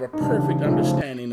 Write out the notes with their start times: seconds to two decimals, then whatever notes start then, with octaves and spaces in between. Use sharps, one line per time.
0.13 D#4
0.20 C#3 E3 G3 D4
0.65 C#3 F3 A3 D#4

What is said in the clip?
a perfect understanding